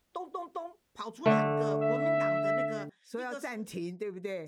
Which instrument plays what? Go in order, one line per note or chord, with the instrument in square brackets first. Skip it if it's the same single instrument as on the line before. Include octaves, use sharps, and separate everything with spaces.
[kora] D3 A3
[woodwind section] E5